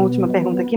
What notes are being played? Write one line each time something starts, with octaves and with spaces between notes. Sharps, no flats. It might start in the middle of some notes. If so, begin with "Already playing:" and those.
Already playing: B2 B3
F#3